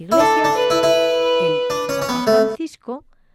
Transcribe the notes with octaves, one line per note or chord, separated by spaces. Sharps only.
E4
D4 A4
D4
B4
E4
E4
D4
C#4
C#4
B3
A3